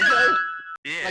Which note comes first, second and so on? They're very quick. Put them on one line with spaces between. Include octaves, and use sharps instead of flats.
F#6 G#6 E6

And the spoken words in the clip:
Yeah. yeah.